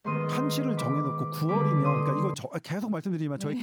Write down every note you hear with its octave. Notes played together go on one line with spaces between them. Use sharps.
G#2 D#3 B3 C6 D#6
B5 D6
D3 G3 B3 B5 D6
C6 D#6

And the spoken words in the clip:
한시를 정해놓고 9월이면 그러니까 이거 저, 계속 말씀드리지만 저의 네.